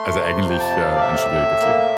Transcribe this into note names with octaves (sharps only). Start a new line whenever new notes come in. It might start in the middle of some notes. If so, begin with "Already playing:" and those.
Already playing: A3 C6
C3
F2
G5
A5
C3
F5
D5
A2 E5
A2
A#3